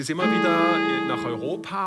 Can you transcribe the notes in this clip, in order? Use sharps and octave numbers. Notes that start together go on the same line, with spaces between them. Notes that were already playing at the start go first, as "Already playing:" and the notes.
E3 G3 A3 G#4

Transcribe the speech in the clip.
ist immer wieder äh, nach Europa